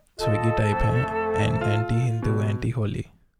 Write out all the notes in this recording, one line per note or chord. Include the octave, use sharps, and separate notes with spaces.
A#2 F4 A4 D#5
F2 A3
F4
B2 D#3 F#3 G3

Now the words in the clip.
स्विगी टाइप है and anti Hindu anti Holi